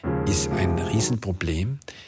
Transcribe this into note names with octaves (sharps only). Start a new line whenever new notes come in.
D#2 C#3 F3 G#3
D2 C3 F3 G#3
D#3 F#3